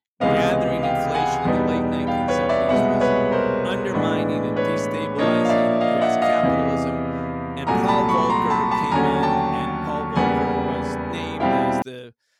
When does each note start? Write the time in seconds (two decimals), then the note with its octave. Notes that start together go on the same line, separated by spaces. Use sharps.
0.20 C#2 C3 E3 G#3 B3 D#5 F5
0.83 F5 G5
1.14 F#5 G#5
1.45 E2 B2 G3 B3 D#4
2.07 F5 G5
2.28 B4 C#5
2.49 D5 E5
2.69 C2 B2 G#3 B3 E5 F#5
3.01 B4 C#5
3.31 A#4 C5
3.94 A2 E3 G#3 B3 D4
4.56 B4 C#5
5.18 A#2 F3 A#3 D4 C#5 D#5
5.45 F5
5.49 D5 E5
5.81 D#5 F5
6.01 E5 F#5
6.22 D#5 F5
6.43 E2 C3 E3
7.67 C2 A#2 F#3 A3 G#5 A#5
7.88 A5 B5
8.09 B5 C#6
8.29 A#5 C6
8.50 A5 B5
8.71 A5 B5
8.91 D#2 D3 F#3 A3 C#4 G#5 A#5
9.23 G5 A5
10.15 E2 C#3 E3 G3 A#3 F#5 G#5
11.40 B2 G3 C4 E4 F5 G5